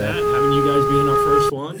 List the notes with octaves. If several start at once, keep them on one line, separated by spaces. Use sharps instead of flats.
G#4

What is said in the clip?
that, having you guys being our first one.